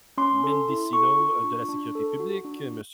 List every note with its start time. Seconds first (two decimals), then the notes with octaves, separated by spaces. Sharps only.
0.18 C#4 C6
0.44 A4
0.69 E4
0.93 A4 C#6
1.19 F4
1.44 D4
1.69 D4
1.95 A4
2.20 F#4
2.45 D4